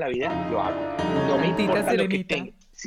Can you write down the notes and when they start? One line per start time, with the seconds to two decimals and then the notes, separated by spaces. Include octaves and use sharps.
0.22 E4
0.30 F1 F2 C#3 D#4 F4
0.64 D4 E4
0.98 F2 D3 G3 D#4
1.07 E4
1.16 C#4 D#4
1.33 C#4 D#4
1.58 D#4
1.67 C#3 F#3 D4 E4